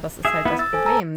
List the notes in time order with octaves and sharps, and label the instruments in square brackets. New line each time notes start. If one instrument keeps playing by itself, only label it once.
[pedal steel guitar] G#4 E5
B3 E4
[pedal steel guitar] E6 [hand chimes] A6
[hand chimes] A4 C5 G#5
A5 A#5 E6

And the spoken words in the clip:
das ist halt das Problem,